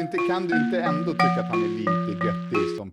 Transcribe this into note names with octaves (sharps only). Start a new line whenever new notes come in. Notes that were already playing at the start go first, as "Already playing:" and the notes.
Already playing: F5
F4
A#3
F3
F3 F#5
F4
F3
F3
F4 G#4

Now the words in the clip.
inte, kan du inte ändå tycka att han är lite göttig som